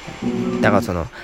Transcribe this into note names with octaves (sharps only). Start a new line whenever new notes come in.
B1 A#2 F#3 B3 F#4
A#2 F3 B3